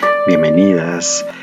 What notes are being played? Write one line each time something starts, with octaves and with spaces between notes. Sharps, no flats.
D5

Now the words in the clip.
bienvenidas